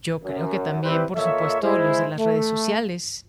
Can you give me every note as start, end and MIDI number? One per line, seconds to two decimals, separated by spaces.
0.23 0.79 42
0.82 1.04 55
0.82 1.04 60
0.82 1.04 64
0.82 1.04 71
1.15 1.58 58
1.15 1.58 65
1.15 1.58 69
1.15 1.58 73
1.15 1.58 75
1.15 1.58 76
1.62 2.07 56
1.62 2.07 64
1.62 2.07 72
2.17 2.76 57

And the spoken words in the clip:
yo creo que también, por supuesto, los de las redes sociales